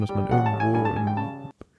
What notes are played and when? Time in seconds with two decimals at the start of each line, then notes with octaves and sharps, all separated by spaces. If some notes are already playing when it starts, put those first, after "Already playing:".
Already playing: G5
0.09 G3
0.31 A1 F#5
0.46 A5
0.53 A1
0.60 G#5
0.74 G2 G#5
0.85 A5
0.96 A1 G#5
1.07 G5
1.17 C#3 A5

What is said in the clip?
dass man irgendwo im